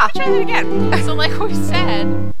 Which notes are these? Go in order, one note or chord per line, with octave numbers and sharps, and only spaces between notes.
F#4
E3 G4
E3
A4
G4
G2
A4
G2
E3
G2
D#5
E3 C5
G2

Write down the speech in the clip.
Let me try that again. So, like we said,